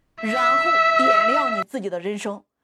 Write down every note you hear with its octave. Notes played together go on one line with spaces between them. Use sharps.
E5 E6